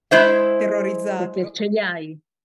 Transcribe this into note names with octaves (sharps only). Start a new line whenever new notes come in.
G#3 E4 C5 E5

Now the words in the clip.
Terrorizzato. Perché ce li hai?